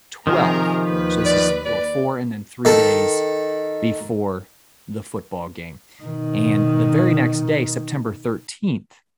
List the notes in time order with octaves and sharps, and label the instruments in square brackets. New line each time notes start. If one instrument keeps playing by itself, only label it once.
[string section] C3 G#4 A#4 [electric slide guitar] D#3 F3
[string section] D#2 B4
[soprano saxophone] D5
D5
[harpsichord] D#3 A4
[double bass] B2 D#3